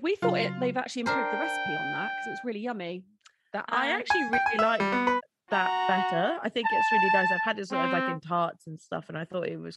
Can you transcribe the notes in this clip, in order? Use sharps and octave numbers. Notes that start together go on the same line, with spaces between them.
C#3 F#3 F4
D4 A#4 C5 G5
G#5
G5
G#5
E5
G3
B3
B4
F#4 A#5
A5
C4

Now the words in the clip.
We thought it they've actually improved the recipe on that because it was really yummy. That I Um, actually really like that feta. I think it's really nice. I've had it sort of like in tarts and stuff, and I thought it was